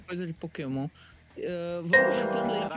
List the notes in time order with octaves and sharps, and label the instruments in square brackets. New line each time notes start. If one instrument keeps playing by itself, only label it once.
[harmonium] E3 G3 A#3 [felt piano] C5 [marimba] A#6